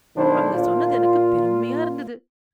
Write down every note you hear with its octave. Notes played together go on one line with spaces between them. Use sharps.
B1 D#3 D4 E4 C5
A#2 F4